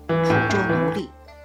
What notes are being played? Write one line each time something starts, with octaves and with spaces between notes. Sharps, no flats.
E3
A2
A2
E3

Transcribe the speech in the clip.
捕捉奴隶，